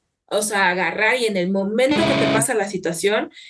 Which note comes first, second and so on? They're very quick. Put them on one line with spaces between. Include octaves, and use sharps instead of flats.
D4 G#3 E4 C#3 C#4